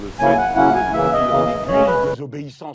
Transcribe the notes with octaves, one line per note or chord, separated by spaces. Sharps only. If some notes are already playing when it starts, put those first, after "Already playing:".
C#3 F#3 A#3 C#4 E4 G#5
F#5
C#3 F#3 A#3 C#4 E4 F#5
G#5
C#3 E3 A#3 E5
D#5
C#3 E3 A#3
F#2 C#3 G#3 C#4 C#5
B4